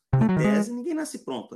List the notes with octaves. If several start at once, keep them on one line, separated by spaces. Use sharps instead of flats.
C3
A3
F#3
D#3
G#3